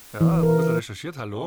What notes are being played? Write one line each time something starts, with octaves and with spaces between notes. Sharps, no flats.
E3
A#4